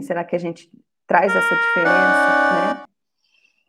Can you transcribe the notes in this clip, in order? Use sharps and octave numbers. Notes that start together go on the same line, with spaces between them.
A#4
C#4 D#4 D5 F#5